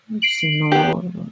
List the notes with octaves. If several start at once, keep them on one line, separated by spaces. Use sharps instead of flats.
C7 D7 F#7
B3 G4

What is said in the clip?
si no,